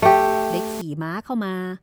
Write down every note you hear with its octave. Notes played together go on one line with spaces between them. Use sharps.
A3 G4